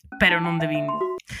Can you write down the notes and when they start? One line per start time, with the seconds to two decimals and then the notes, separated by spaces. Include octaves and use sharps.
0.12 C#4
0.29 D#4
0.45 G5
0.60 E5
0.75 E5
0.88 C6
1.01 F#4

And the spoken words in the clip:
pero non de bingo.